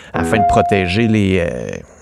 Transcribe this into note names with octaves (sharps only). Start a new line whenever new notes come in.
E2
F5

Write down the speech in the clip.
afin de protéger euh,